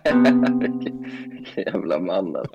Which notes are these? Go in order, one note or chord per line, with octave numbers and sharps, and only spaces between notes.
C3 B3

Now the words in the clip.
Vilken jävla man alltså.